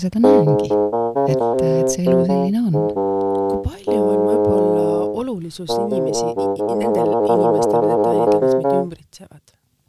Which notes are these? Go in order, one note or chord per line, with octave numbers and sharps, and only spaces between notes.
G#2
G#2
G#2
A#2
C#3
C3
A#2
C3
C3
C#3
G#2
G2
G#2
A#2
C3
G#2
A#2
G2
G#2
A#2
G#2
A#2
G#2
A#2
G#2
A#2
G#2
A#2
G#2
A#2
G#2
A#2
G#2
A#2
G#2
A#2
G#2
A#2
G#2
A#2
G#2
C3
C#3